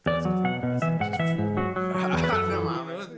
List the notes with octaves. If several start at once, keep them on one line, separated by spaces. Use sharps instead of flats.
E2 D5
F#3
B2 F#5
B2
E3 E5
G#2 F#5
F#5
E3 E5
G#2
F#3 F#4
F#3
F#3
E2
B4
F#2 A4
E3